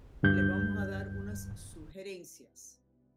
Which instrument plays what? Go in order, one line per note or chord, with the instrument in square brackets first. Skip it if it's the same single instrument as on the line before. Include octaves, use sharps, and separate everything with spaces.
[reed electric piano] D2 G2 G6